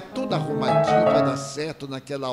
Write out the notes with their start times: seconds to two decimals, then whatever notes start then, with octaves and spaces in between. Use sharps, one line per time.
0.12 G#3 C4
0.30 D#3
0.50 A3 D#4
0.68 D#3 E5 G#5
0.87 A3 D#4 D#5 F#5
1.06 C#3 C#5 E5